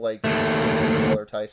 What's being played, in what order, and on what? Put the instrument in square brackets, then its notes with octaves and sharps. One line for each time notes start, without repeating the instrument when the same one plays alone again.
[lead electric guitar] D#2 A3